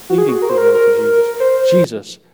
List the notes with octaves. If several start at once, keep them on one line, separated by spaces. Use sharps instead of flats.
F#4
G#4
F#4
A#4
C5
A#4
A#4
C5